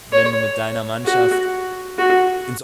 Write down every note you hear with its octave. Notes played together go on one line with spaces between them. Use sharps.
C#5
F#4
F#4